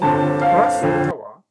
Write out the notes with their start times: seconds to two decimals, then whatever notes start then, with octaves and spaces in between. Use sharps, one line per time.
0.02 G1 G2 D3 F3 C4 A5
0.42 F5
0.81 F2 D3 F3